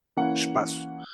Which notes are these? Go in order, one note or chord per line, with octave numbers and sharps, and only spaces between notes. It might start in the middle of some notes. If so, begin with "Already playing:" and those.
E3 A#3 C#4 F#5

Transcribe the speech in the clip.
espaço.